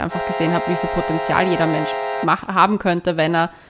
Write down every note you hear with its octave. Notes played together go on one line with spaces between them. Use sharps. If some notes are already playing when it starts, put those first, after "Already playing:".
G#4 C5 E5 F5 G5 A#5